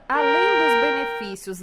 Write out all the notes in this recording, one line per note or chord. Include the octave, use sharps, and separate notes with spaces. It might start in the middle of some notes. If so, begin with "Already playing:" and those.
A#4 G5